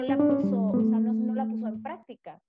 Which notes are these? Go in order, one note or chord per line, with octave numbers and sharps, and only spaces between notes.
C#4
D4
C#4
G3
B3
A3